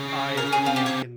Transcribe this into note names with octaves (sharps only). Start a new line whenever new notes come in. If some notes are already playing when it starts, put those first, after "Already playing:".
Already playing: C#3
A#4
G#4
C3 F4
G4
C#5